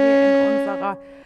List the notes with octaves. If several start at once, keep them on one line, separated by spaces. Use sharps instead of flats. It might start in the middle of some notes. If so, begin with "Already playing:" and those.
Already playing: C#4